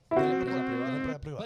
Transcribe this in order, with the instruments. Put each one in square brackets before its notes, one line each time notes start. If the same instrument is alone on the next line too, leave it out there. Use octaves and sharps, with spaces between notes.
[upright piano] E4
[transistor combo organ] C4 [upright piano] F#4
[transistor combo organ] C4